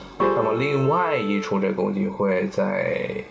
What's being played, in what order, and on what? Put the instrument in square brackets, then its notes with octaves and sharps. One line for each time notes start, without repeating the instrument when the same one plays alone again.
[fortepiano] G3 G#4 C5 [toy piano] F4 D5 C#6 [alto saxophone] A4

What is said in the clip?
那么另外一处这共济会在